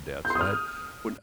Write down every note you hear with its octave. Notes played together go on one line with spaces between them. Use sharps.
G6
C6
D#6
F6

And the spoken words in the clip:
der Zeit, und